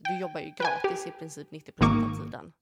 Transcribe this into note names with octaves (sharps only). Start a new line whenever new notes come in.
G5
B4 G5 G#5
G4
G#1 D#3 A#3 C#6 D6